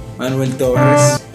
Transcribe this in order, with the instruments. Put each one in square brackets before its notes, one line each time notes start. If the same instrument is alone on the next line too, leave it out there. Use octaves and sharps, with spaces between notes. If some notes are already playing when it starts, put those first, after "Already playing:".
[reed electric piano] C3 [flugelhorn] D4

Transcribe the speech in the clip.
Manuel Torres.